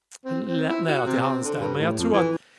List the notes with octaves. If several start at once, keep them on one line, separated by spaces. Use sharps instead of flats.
C4
C4
E4
F#4
C3
C4
D3
G2
A2
F2
E3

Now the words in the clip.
nära till hands där, men jag tror att